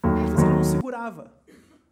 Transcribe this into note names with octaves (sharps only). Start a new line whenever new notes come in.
D#2 D#3 F#3 A3
D#2 D#3 F#3 A3